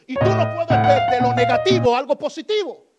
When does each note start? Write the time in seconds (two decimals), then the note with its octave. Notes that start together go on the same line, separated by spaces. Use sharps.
0.16 C#5
0.21 A2 D#5
0.70 A2 F#5
0.84 F#5
0.96 F5
1.08 F#5
1.20 A#2 F#5
1.37 F5
1.53 D#5
1.70 A#2